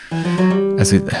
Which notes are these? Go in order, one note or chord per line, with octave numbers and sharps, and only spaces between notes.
E3
F3
F#3
G3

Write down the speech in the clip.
also